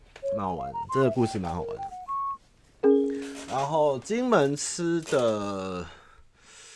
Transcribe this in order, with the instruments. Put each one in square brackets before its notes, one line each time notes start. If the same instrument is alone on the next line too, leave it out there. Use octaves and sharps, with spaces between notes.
[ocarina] C#5
G#5
F5
A#5
C6
E5
G5
G5
A#4
G5
F#5
C#6
[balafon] C#4 G#4 A#4